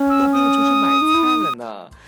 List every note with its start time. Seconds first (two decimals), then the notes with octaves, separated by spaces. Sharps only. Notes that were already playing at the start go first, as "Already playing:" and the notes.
Already playing: C#4
0.10 E6
0.33 D#6
1.02 D#4
1.14 E4
1.23 D#4